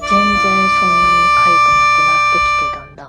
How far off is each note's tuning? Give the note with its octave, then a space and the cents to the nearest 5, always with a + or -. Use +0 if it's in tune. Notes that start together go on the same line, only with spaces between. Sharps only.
D5 +10